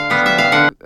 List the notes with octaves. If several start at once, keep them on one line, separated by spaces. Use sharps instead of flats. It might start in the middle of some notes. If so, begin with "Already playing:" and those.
Already playing: D3 F5
G3 B3
E5
F5
D3 F#5